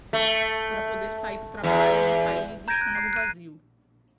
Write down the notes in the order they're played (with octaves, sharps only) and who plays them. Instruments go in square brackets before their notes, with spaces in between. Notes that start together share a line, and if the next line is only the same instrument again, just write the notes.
[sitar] A3
E2
[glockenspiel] A#5 G6 G#6 A#6 D7 D#7
F#6
C7
F#6 D#7